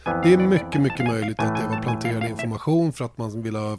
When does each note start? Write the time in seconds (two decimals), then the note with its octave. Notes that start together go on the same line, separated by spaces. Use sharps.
0.06 F2 E3 B3 G#5
0.23 F5
0.40 D5
0.56 D5
0.73 G#5
0.90 A5
1.00 F5
1.06 G#5
1.22 F5
1.39 A2 E3 A3 G#5
1.55 G#5
1.73 A5
1.88 G#5
2.05 F5
2.21 F5
2.39 E5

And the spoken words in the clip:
Det är mycket, mycket möjligt att det var planterad information för att man vill ha